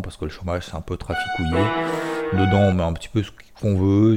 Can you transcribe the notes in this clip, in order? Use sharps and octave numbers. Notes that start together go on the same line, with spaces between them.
F#5
E3
D#3
F#5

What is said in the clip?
Parce que le chômage, c'est un peu traficouillé. Dedans, on met un petit peu ce qu'on veut.